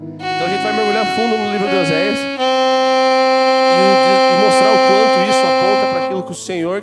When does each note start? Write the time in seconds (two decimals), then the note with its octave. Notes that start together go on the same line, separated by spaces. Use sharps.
0.22 F#4
1.66 C#4
2.38 C4
5.27 C4